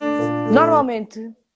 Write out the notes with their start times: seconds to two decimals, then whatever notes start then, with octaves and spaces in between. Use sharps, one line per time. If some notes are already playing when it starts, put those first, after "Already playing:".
Already playing: A3 D4
0.19 A#2
0.45 A3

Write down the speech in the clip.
Normalmente,